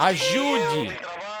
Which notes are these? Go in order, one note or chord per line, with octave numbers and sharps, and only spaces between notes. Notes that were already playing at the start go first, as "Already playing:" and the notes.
C5
A#4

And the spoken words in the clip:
Ajude!